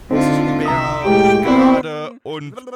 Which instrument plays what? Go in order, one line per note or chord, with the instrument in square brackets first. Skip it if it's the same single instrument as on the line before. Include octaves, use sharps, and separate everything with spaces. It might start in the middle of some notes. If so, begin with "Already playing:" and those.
[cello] D3 F4 [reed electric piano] C4 D#4 A4
[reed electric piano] C2 A#5 D#6 [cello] E5
[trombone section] A2 G#3 G4 [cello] G5
[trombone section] B3 C4 [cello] E4 C5 [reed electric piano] F#4 A#4 D5